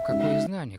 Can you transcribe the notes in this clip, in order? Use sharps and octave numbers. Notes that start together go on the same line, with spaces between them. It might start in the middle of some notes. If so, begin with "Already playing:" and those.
Already playing: E5
C#3 G#3 D#4 F#4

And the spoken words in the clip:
Какое знание?